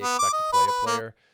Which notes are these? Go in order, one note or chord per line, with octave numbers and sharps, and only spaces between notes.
B3
D6
D#5
B4
B4
A#3